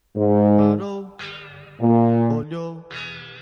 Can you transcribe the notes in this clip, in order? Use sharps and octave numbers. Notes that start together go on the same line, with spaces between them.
G#2
A#2